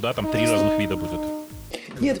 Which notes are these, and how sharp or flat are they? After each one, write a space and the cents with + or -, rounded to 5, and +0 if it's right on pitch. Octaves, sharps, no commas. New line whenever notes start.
D#4 -5
D#4 -30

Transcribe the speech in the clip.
да, там три разных вида будет. Нет,